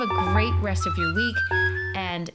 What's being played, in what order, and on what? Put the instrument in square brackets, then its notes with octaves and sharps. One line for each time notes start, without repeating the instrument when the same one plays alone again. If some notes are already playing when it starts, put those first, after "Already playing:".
Already playing: [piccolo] D6
[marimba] F#2
F2
E2
F2
[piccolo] E6
F6
F#6
G6
[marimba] F#2 [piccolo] G#6
[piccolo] A6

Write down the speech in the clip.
a great rest of your week. And